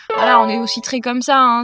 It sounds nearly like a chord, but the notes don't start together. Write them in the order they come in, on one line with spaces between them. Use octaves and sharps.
A4 C#5 B5 E5 G5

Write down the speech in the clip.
voilà, on est aussi très comme ça, hein.